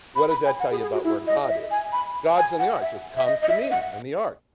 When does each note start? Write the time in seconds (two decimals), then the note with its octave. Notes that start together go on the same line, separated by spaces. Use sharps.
0.16 B5
0.31 B5
0.45 G#5
0.60 F#5
0.71 G#4
0.82 G#4
0.93 F#4
1.04 E4
1.27 D#5
1.48 E5
1.71 G#5
1.93 B5
2.37 G#5
2.59 F#5
2.81 E5
3.17 E5
3.26 D#5
3.42 D#5
3.48 E5
3.71 F#5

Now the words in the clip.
What does that tell you about where God is? God's in the ark. He says, Come to me in the ark.